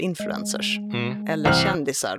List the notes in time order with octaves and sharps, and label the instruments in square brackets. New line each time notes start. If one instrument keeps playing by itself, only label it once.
[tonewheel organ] G#3
[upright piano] C2 F6 [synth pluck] E3 C5 G5